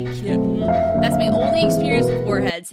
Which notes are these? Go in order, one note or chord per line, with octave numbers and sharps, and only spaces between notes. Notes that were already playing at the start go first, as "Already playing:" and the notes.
Already playing: B2
F#3 A3 C4
F2 E5
F5
E5
F5
E5
D3 F#3 A#3 F5
E5
F5
E5
G#2 F5
E5
F5
E5
E3 G#3 C4
A#4
B2 B4
G3 C4